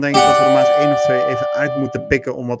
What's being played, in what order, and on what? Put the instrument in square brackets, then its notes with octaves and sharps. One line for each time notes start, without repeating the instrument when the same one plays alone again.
[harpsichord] G4 F#5 [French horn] D5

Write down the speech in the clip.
denk ik dat we er maar eens één of twee even uit moeten pikken om wat